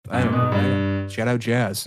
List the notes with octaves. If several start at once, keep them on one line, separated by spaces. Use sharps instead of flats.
F#2
A#2
B2
G#2
G2